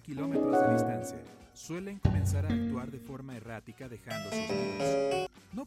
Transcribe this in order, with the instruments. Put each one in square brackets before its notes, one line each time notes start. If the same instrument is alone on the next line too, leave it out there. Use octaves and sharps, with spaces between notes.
[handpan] C#4
B3 C#4 D#4 G#4 D5 D#5
C#4 F4 C#5 F#5
A#2 A#3
[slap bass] F#2
A#3
[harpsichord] E5
A3
G2
C#3
F#4